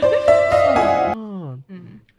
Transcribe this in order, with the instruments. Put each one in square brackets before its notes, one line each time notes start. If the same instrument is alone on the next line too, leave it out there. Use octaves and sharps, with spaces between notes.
[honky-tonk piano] C5 D5
D5 E5
D#5 F5
F#5 G#5